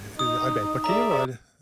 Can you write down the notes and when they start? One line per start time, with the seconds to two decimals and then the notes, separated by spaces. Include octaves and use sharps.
0.19 D#4 D#6
0.84 G#4 D5 E5 A#5